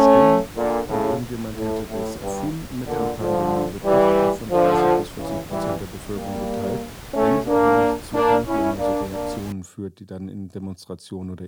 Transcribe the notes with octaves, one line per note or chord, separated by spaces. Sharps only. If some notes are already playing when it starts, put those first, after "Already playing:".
Already playing: A3 C#4
A#2 D3
A2 C#3
A2
A2
G2
A#2 D3
D3 F3
E3 G3
D3 F3
C#3 E3
E3 G3
G3 A#3
A3 C#4
A#3 D4
A#3 D4
C#4 E4
A#3 D4
A#3 D4